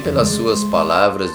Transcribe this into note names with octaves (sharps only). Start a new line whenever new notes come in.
F2
E2
C#3
G#3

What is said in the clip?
pelas suas palavras